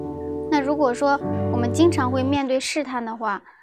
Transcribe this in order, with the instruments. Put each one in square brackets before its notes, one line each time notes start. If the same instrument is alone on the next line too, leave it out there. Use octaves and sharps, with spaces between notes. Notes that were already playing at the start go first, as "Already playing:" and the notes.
Already playing: [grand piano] E2 D3 D4 F#4
G2 D3 D4 F#4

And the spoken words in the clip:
那如果说我们经常会面对试探的话，